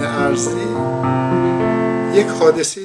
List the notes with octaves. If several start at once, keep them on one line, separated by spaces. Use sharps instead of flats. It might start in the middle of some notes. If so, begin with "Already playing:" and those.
Already playing: A#2 D5
F3
A#3
C3
C3
F3
A3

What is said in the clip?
ارزی یک حادثه